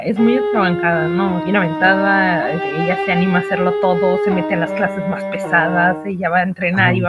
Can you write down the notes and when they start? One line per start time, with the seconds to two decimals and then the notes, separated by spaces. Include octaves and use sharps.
0.17 G#4
0.55 F4
0.93 F4
1.30 D#4
2.43 G4
3.57 G#4
3.94 G#4
4.32 D#4
4.70 G3
5.46 D#3